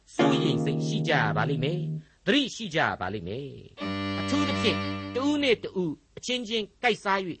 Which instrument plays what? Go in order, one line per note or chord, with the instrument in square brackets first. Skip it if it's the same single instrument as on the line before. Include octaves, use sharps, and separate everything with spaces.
[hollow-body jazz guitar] D#2 C#3 A#3 F4
[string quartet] G2 D4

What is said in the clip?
စိုးရိမ်စိတ်ရှိကြရပါလိမ့်မယ်သတိရှိကြရပါလိမ့်မယ်အထူးသဖြင့်တူးနဲ့တူးအချင်းချင်းကြိုက်စား၍